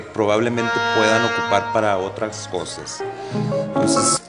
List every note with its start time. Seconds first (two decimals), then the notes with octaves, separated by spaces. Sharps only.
0.56 A#3 A#4
3.00 G4
3.31 B2 D#3 G#3
3.52 C#5
3.75 D3 A#3 C#4 E4
3.96 F4 C5 C#6 E6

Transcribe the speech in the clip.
probablemente puedan ocupar para otras cosas. Entonces,